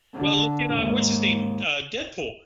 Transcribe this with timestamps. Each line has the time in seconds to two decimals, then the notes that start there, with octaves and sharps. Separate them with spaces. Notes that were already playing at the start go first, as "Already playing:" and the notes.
0.14 D3
0.70 D#2 G#2